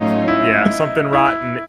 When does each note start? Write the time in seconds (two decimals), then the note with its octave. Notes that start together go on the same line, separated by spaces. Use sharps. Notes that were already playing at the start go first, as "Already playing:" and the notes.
Already playing: A2 F#3 A3 C#4 D#4 F4
0.28 E4
1.13 E4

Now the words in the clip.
Yeah, something rotten